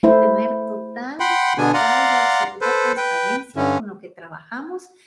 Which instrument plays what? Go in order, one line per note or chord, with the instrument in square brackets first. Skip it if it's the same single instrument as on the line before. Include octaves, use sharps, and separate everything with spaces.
[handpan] A3 E4 C5
[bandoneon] F#5 G5 B5 C6
B2 D3 B3 D4 G#5
D5 F5 F#5 A#5 C6
A4 B4 C5
B4 G5
G2 D3 C#4